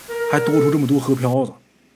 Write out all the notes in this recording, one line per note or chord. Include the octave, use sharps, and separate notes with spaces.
A#4
A#4
A4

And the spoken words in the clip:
还多出这么多河漂子，